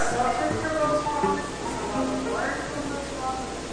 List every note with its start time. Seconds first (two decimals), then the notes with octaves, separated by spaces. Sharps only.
0.11 A#2
0.27 F5
0.50 A2
0.64 G6
0.82 C#3
1.05 A5
1.23 G3
1.37 A6
1.65 A#5
1.95 C4
2.25 A#4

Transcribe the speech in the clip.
Suffered for those wrongs, some of them learned from those wrongs,